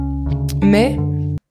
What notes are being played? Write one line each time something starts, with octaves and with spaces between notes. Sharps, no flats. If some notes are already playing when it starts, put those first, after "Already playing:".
Already playing: C#2 C#3 C#4
D2 C#3
D4
F#2 D3